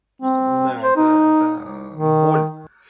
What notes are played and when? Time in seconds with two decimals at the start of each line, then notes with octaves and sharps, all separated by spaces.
0.22 C4
0.82 C5
0.96 D#4
1.94 D#3